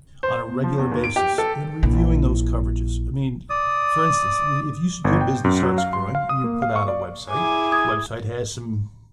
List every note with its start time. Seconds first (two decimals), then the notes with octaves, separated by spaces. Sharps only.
0.23 C5
0.48 B2
0.64 F3
0.78 E2
0.92 D#2
1.04 D7
1.16 G4
1.38 A4
1.83 A#1 E4
3.50 D5 D#6
5.04 G1
5.21 G5
5.44 F#2
5.63 F#3
5.78 F5
5.93 C6
6.15 F5
6.29 D#6
6.44 A#3
6.62 F5
6.76 C#6
6.88 D5
7.31 E4 G#4 G#5 D6
7.71 D#6 G#6